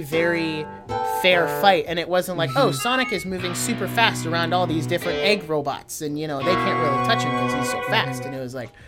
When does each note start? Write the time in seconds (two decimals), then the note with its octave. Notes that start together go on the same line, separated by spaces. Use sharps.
0.12 G2 D3
0.89 A4 B4 G5
1.31 D3 B4
2.48 E6
2.79 G#4 F7
3.03 C#7
3.39 B1
5.02 D3 G4 C5
6.41 B2 E4 A#4 F5 C#6
6.91 B4 C5 F#5